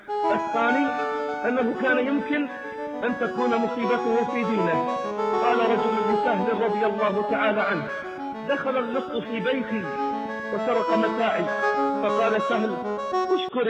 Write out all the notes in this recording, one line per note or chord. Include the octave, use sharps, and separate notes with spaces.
G#4
E4
G#5
D4
F#5
D5
A4
D4
F#5
A3
A4
F#4
D4
A3
A4
B3
C#5
A4
D4
B3
C#5
F#4
G#5
E5
B4
F#4
G#5
B3
C#5
A4
E4
B3
C#5
G#3
A4
F#4
B3
G#3
A4
G#3
G#4
D4
B3
G#3
G#4
A3
D5
G#4
C#4
A3
D5
A3
C#5
F#4
C#4
A3
C#5
A3
A4
F#4
D4
A3
A4
A3
C#5
G#4
C#4
A3
C#5
A3
E5
B4
E4
A3
E5
G#3
C#5
G#4
C#4
G#3
C#5
G#3
C#5
F#4
B3
G#3
C#5
F#4
F#4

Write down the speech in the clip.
الثاني أنه كان يمكن أن تكون مصيبته في دينه. قال رجل لسهل رضي الله تعالى عنه دخل اللص في بيتي وسرق متاعي. فقال سهل اشكر